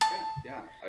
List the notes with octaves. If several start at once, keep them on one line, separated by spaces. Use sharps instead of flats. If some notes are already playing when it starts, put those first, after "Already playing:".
A5